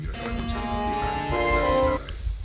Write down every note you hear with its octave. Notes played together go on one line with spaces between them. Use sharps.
A#3 F5
G#3
D4 A4
A#2 C6
C4 B5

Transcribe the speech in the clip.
Y lo estaba escuchando y para mí fue lamentable.